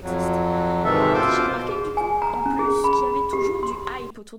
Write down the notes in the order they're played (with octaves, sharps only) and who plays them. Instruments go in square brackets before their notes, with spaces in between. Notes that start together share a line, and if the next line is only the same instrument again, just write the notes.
[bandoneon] F2 F#3
G#2 C3 D#3 E3 A4 E5
B2 F4 C5 D6
[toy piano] G#4
G#5
A#5
C#4
G#4
B5
G4
C6